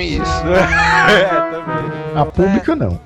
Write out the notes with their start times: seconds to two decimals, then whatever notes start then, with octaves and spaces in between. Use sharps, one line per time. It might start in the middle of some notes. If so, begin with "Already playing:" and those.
0.11 D#3
0.18 E3 F#4
0.55 F4
0.92 F#4
1.29 E4
1.67 E3 D#4
1.74 D#3
1.81 D3
1.88 D#3